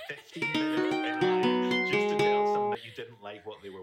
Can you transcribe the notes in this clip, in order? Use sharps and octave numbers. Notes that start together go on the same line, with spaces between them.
A#4
D#4
F#4
G5
F#3
B3
C6
G#3
G#3